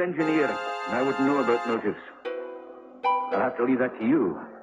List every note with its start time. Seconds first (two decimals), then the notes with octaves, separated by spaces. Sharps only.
0.19 G#4 C5 F5 A5 F6
2.25 E4 F#4 B4 C5
3.03 B4 G5 B5
3.32 B4 C#5 E5
4.01 E4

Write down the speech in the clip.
engineer, and I wouldn't know about motives. I'll have to leave that to you.